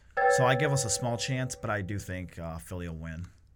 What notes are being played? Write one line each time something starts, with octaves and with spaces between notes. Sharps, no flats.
B4 C#5 G5 E6 G#6 A6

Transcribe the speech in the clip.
So I give us a small chance, but I do think uh, Philly will win.